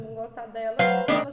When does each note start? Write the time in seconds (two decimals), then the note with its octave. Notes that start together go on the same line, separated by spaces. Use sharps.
0.79 F#3 B4 C5 F5
1.08 D#3 A3 B3 D4 D#5